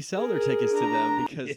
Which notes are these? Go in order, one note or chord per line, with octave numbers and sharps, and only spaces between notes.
G#4 A#4
D4 A#5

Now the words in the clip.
sell their tickets to them because